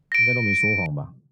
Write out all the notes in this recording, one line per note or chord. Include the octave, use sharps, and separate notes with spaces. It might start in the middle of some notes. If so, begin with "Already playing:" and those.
A#6 D7